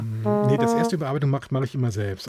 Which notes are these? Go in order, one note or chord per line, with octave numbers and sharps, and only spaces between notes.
G#3
A#3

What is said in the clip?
Ähm, nee, das erste Überarbeitung mache mach ich immer selbst.